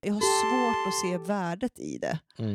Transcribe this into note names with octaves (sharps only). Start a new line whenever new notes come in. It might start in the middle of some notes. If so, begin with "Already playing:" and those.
G4 A4 A5 C6